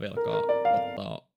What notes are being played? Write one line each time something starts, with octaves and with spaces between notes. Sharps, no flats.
A#4
A#4
D5
F5